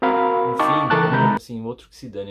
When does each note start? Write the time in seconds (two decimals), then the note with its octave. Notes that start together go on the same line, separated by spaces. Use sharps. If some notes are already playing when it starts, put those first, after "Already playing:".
0.02 C4 F#4 A#4 F5 B5
0.59 D#4 D#5 G5 A5 C#6 D6
0.90 C#3 E3 A4 A#4 A5 F#6
1.12 C3 D#3 G#3 A#5 B5 G6